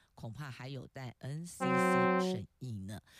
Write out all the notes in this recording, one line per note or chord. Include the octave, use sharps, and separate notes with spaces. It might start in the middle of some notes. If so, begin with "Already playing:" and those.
F#3 C4